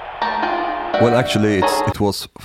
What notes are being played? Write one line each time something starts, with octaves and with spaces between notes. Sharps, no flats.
A3 G4 A5 A#5
F4 G#4 G5
F#4 G4 D5 E5 F#5
G#4 A4 C#5 A#5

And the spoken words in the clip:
Well, actually, it's it was